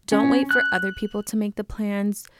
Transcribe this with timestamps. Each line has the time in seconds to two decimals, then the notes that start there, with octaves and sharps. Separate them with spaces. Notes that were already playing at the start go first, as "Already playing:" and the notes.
0.12 C#4
0.51 F#6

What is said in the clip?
Don't wait for other people to make the plans.